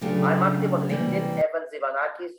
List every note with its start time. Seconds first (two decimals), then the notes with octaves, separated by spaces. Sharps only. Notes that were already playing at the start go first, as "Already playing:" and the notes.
0.01 C#3 F#3 A3 D4 F4 G4
0.89 C3 E3 G3 A#3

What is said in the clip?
I'm active on LinkedIn, Evan Tzivanakis.